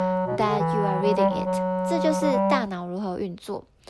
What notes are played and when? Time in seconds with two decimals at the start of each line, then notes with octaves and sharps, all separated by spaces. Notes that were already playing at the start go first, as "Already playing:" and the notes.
Already playing: F#3
0.27 B2
0.37 C3
0.48 D3
0.59 E3
1.02 F#3
1.17 G3
1.29 F#3
1.46 F#3
2.21 F#3
2.32 G3